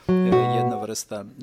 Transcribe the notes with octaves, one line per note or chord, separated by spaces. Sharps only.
F#3
B2 F#4